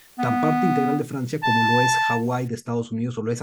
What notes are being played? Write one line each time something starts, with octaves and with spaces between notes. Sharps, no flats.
B3
A5